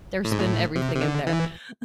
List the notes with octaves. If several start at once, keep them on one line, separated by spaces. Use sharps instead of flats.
A2
G#2
A2
C3
C3
D3
E3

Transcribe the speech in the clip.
There's been everything in there.